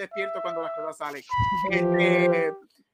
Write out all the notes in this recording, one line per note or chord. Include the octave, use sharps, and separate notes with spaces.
E5
B5
E3 F3 F4 G4